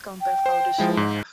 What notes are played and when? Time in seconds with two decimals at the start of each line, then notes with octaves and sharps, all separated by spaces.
0.21 G5
0.46 C5
0.78 F3 G#3 E4
0.97 G#2